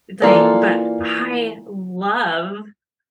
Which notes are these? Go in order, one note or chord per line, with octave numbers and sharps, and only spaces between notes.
E3 A#3 F4 A4 D5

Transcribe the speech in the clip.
like. But I love